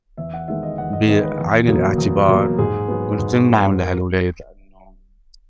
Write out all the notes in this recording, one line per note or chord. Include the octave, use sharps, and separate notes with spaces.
E2 E5
F#5
D#3 G#3 B3 E5
D#5
E2 F#5
D#5
D#3 G#3 B3 D#5
B4
E2
B2 F#3 A#3
E2
B2 F#3 A#3
G#2 G#4
F#3 B3
G#2
F#3 B3
A#4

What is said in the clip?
بعين الاعتبار ونكون معهم لهالولاد لأنه